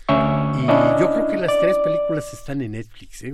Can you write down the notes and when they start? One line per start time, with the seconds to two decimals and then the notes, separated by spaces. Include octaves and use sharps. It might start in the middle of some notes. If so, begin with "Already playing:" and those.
0.09 D2 C#4 E5 C#6
0.68 C#4 D4 E4 D#5
1.48 D5